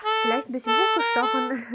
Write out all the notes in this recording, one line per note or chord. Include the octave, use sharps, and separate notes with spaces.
A4
A4
A#4
A4